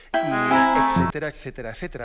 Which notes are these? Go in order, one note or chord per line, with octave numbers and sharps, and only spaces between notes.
E4 G5
G#3
C4 E4 G#5 A#5
A3
F2